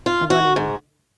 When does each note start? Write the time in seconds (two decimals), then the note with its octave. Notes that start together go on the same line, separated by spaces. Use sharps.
0.06 F4
0.30 F#4
0.56 G#2